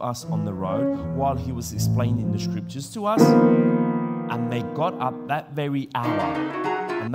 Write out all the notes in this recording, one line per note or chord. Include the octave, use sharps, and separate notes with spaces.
E3
C#4
E2
A1
F3
D#3 F3 A#3 B3
D#3 F3 D4 D#4
C#3 A#3 D4 F5 A#5
C4 D#4 A4 B4
E4 F#4
F#3 F#4 G#4 A#5
B2 E4 F4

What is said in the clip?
us on the road, while he was explaining the scriptures to us? And they got up that very hour and